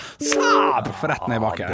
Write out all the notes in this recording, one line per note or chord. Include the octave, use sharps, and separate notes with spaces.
D4 G4 A4 C#5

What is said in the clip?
Sab! Rett ned i bakken.